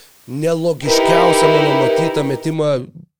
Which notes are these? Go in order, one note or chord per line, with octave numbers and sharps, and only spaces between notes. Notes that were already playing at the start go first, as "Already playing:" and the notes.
D#4 E4 G4 A#4 B4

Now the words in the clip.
nelogiškiausią mano matytą metimą